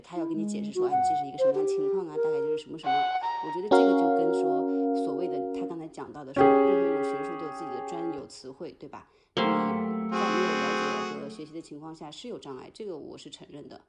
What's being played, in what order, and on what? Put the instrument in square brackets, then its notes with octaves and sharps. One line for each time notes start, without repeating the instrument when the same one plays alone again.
[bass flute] E4
G#3
F#4
F#5
C5
G4
A#4
[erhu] F#5
A#5
[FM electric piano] C#4 F#4 A#4 F5
[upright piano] C#4 G4 G#4
[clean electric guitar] F#3 A3 G4 [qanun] A#3 C5
[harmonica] C4 F#4 G#4